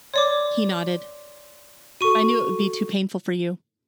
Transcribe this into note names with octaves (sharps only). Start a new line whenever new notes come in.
C#5 D5 C6 D6
F#4 A4 C#6 D#7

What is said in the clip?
He nodded. I knew it would be too painful for you.